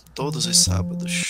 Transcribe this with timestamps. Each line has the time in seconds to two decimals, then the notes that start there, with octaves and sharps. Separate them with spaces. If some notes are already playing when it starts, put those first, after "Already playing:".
0.21 D#3
0.44 F3
0.67 F#2 F3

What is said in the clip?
Todos os sábados.